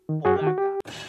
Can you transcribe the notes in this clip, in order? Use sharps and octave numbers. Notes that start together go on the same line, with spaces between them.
D#3
F#2 F#4 G#4
G4
D#3
F#4
G4